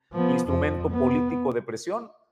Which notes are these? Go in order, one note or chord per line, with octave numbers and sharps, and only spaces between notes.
F3 B3
F2 F3
B3